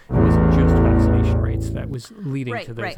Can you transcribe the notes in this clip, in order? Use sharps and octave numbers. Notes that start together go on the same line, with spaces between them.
A1 E2